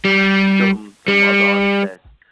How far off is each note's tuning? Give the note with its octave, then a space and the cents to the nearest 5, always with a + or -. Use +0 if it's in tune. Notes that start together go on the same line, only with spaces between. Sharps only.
G3 -15
G3 +30